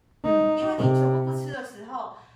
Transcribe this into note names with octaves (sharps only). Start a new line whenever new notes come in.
D#4
C3